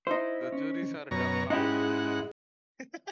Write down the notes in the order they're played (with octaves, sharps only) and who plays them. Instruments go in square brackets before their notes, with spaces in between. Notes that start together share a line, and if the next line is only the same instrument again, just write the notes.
[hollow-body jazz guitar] D#4 C5 [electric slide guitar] E4
[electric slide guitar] C#4
[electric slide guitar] F#2 [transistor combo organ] B2 C#5 A#5
[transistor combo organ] G#2 F#5 [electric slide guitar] C#4 [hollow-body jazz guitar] D#4 E4 G4 [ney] G#4